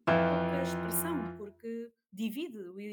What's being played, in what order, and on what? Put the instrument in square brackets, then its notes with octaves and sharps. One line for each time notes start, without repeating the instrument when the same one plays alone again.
[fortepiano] F2 E3 F4 [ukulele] E4